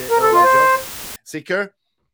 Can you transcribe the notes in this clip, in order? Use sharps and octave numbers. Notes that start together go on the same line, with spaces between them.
A#4
A4
F4
C5